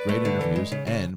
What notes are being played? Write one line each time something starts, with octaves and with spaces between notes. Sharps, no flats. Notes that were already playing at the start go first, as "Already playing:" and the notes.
Already playing: B4 D5
A3
D3
E3
G#3
C#3
C#3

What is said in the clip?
great interviews and